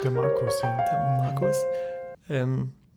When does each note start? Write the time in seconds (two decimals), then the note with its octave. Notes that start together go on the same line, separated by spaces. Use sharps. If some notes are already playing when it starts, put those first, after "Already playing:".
Already playing: G4
0.15 A#4
0.23 C#5
0.31 C5
0.47 C#5
0.63 G5
0.79 F5
1.42 C5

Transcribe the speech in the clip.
Der Markus, ja. der Markus. Ähm,